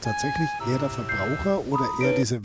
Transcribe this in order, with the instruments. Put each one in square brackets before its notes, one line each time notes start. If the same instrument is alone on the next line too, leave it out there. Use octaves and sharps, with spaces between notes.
[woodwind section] G#5
[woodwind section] A2 C3 E6 [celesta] A#5
[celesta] G6 C7
A#5 B5 D#6
[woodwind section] F2 D4 D#4 [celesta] B4 C#5 D7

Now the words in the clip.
tatsächlich eher der Verbraucher oder eher diese